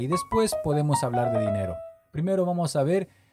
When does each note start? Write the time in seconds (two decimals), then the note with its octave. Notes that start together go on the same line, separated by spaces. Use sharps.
0.12 C#6
0.32 B5
0.52 D#5
0.72 F#5
0.94 A#5
1.14 F#5
1.25 E5
1.35 D#5
1.46 E5